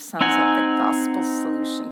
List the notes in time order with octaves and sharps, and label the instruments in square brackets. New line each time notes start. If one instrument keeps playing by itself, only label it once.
[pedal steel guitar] C4 D#4 F#5 G#5